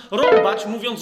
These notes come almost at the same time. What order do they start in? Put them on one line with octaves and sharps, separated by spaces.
B4 F5 A4 D#5